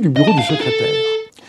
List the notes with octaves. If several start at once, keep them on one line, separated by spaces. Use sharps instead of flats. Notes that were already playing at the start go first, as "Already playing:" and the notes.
D#5
A5
F5
G#4
A4